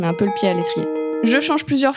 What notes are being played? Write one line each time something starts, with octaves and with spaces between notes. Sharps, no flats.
A#4
G#5
A#4
A#4
D#4
A#4
D#4